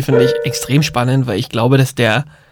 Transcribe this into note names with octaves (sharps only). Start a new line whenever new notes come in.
A#4 B4 D5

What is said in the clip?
finde ich extrem spannend, weil ich glaube, dass der